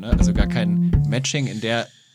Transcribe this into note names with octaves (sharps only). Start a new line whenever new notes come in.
E3
F3
E3
F3
D3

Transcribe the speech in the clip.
Ne? Also gar kein Matching in der